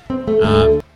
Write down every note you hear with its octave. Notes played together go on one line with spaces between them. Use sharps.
C4
A3
D2 D3 A3